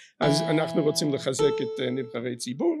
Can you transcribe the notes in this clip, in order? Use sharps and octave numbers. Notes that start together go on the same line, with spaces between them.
E3
A4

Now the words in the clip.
אז אנחנו רוצים לחזק את נבחרי ציבור.